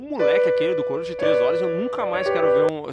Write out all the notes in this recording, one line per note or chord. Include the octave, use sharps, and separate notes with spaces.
B4 D5
C#5
B4 D5
D5
C#5
G4 B4
B4 D5